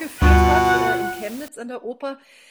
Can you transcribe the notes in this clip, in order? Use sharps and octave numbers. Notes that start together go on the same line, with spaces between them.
D2 G2 B2 F4 F#5